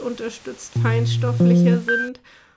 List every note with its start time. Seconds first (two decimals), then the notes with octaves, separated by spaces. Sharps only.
0.76 A#2
1.40 F3
1.89 G6